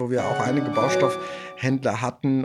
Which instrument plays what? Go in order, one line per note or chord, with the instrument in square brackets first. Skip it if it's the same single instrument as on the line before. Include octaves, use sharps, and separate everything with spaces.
[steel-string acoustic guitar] C#3 [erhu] F#5
[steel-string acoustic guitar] D3
[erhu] D6
[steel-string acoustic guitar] E3
F#3